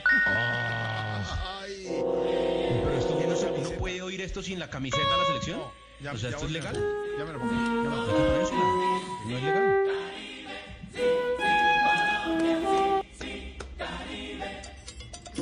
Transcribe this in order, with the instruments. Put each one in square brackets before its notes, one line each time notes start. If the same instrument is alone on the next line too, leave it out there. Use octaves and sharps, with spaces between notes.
[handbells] F#6 A#6
[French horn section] C3 F3 F#3 E4 A#4 B4
[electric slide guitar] C#5
[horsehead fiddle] G#4
A#3 A#4
D#4 C5
F#3 B5
[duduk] G4
[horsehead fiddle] B4
G#5
E4
G4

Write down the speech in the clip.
Ay. Pero esto uno, uno puede oír esto sin la camiseta de la selección. Ya- o sea, ya ¿esto es a- legal? Ya me lo pongo. Ya me lo Hay que ponérsela. No es legal.